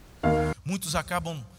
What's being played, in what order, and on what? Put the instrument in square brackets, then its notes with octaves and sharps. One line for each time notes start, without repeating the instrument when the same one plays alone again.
[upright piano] D#2 D#3 A#3 F5